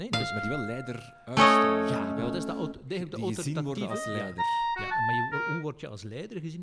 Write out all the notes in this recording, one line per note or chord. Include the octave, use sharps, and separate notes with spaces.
F5
A3 C#4 C#5 D#5
D#5
A#5
F#4
A5
A#4